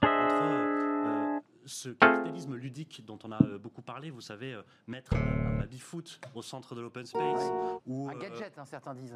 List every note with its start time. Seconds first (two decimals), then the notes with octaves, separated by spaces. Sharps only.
0.03 D4 G#4 C5 D#5 E5
2.02 A3 C4 F4 G#4 A4 F5
5.11 D1 C3
7.15 A#1 A3 F#4 A#4